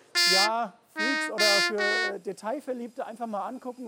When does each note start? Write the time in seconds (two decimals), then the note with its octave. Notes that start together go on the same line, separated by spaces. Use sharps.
0.16 F4
0.97 D#4
1.39 F4
1.79 F#4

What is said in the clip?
ja, Freaks oder für äh, Detailverliebte einfach mal angucken.